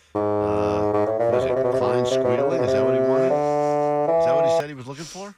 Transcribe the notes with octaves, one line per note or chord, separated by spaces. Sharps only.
G#2
G#2
A2
A#2
B2
C3
B2
C3
B2
C3
B2
C3
B2
C#3
C3
B2
C3
D3
E3